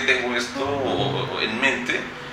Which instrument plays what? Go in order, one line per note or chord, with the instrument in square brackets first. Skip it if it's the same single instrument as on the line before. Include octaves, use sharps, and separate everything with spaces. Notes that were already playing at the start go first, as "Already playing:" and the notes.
[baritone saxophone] C#4
F#2
[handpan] C3 G#4 A#4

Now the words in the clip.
Tengo esto en mente.